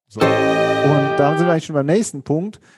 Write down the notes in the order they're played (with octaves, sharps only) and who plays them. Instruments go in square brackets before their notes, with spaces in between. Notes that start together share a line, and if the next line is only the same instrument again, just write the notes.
[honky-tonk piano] A1 [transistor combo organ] G4 [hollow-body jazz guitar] A4 C5 C#5 [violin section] D#5